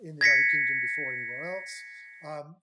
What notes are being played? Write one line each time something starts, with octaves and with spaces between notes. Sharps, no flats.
G#6 A#6 B6 C#7